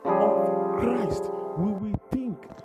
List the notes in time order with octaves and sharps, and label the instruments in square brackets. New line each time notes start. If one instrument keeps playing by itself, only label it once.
[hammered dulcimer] C#3 F3 G3 G#4